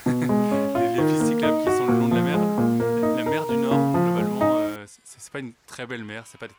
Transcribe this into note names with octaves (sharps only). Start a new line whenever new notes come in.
B2
G#3
C#4
F4
D#3
A#3
D#4
F#4
A#2
F3
G#3
A#2
A#3
D#4
A#4
A#3
C#3
F3
G#3
D#4